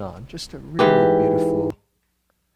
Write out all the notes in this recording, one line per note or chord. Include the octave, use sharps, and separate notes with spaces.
G#2 E3 G4